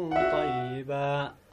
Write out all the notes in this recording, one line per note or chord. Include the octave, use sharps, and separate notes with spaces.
F#4 E5 F#5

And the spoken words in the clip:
طيبا